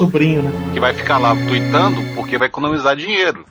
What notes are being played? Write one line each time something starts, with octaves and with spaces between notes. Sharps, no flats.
F2 C#3 A4
B2 C#4 A6 C7 C#7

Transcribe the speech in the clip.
Sobrinho, né? Que vai ficar lá tweetando porque vai economizar dinheiro.